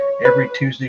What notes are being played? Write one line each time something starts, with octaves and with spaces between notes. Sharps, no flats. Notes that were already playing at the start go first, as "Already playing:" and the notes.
Already playing: C#5
B4